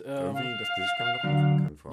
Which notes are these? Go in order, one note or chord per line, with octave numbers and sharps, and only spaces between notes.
F5
D3 F#3 D4